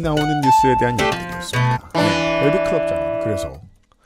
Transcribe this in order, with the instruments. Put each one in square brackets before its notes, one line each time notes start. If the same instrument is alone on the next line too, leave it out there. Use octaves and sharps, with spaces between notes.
[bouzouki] F#5
A5
A3 D4 G4
F3
B2 A3
[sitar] E3 D4